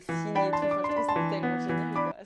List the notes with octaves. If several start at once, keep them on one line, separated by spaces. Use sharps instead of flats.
E3
D4 G5 B5
A5 C6
D4
D6
D4 C6
B5
A5 C6
E3
B3
E3
D4 B5 D6